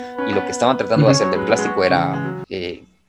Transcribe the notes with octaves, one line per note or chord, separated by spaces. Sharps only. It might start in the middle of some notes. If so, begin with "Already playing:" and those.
Already playing: B3
C#4 B4
B3
B4
C#4 C#5
F#3
G#3 B4
B3
G#3
B3 F#4
C#3
E3
G#3
F#3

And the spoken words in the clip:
Y lo que estaban tratando de hacer del plástico era eh,